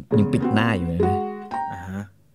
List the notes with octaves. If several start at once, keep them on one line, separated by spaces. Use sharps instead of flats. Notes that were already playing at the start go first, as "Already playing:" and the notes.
E2 C#3 G#3
B3 C4 F#4
G#3 F#4
G5 A#5